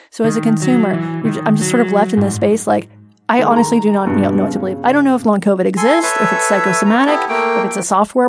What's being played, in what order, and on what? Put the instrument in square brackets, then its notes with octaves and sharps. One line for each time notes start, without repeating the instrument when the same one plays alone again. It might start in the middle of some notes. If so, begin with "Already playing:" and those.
[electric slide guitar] D#3
F#3
E3
D#3
F#3
G#2
[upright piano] D#3 G#3 A3
A#5
E2 G2 B2
C#3
[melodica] A4 G#5 C6
A4 B4 C#5 E5
A#5
B3 E4 G4 A4
A3 A#3 G5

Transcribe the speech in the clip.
So as a consumer, I'm just sort of left in this space like, I honestly do not know what to believe. I don't know if long COVID exists, or if it's psychosomatic, if it's a software